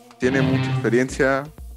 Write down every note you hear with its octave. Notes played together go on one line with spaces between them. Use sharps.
F#2
D#3
D3
F#2
C3